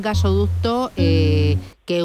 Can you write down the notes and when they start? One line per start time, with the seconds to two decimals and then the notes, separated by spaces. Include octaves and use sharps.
0.14 F2
0.98 F#2 C#4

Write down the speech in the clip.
gasoducto eh, que